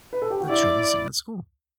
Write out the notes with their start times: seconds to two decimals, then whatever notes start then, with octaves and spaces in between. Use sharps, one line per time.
0.13 B4
0.22 A4
0.30 G4
0.41 F#4
0.49 E4 D5